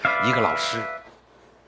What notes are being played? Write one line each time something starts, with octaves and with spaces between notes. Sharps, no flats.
B4 D5 E5 F5